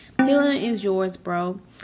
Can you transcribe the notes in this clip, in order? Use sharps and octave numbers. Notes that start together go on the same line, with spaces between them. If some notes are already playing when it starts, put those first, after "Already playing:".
C4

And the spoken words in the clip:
Healing is yours, bro.